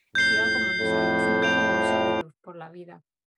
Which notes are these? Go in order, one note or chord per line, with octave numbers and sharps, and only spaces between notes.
F2 A2 G6 C7 G7
F2 A2
G6 D7 F7